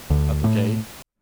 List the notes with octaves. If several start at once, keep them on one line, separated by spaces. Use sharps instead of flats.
D2
A2